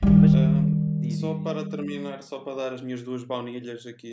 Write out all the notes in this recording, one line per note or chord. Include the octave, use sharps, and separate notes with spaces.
D#3 G3